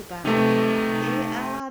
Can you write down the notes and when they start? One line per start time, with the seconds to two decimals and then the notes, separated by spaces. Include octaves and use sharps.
0.25 C3 A3 D#4 B4